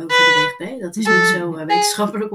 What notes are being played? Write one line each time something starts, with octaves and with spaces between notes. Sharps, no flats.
B4
A4
G#4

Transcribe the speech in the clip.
over de weegbree. Dat is niet zo eh, wetenschappelijk